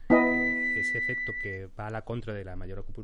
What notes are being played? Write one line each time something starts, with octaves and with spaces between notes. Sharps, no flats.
B3 E4 D#5 B6